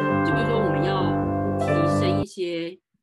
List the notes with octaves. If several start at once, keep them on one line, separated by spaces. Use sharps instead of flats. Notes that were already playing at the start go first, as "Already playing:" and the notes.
Already playing: D3 G3 C5
G2
G1
G3
D3
G2
G1
G3
E5
D3 D5
G2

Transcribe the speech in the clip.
就比如说我们要提升一些